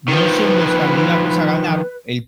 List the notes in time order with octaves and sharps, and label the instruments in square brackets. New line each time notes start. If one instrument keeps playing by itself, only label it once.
[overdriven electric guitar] D#3 F3 [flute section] B4